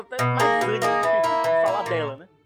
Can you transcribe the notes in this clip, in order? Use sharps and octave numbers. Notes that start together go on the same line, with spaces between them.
B2
A#3 D#4 G#4
B2
A#3 D#4 G#4
E3
A#3 E4
E3
A#3 E4
A#2